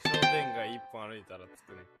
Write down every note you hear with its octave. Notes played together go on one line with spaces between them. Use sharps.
A5
C5
G5